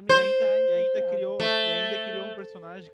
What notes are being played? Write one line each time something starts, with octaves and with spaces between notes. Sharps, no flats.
C5
A3